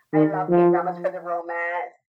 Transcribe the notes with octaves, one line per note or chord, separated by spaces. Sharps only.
D#3
F3